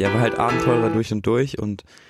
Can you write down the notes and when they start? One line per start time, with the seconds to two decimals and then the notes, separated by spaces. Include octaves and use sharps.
0.05 E4 G4 B4
0.48 E3 G4 A4 G#5 E6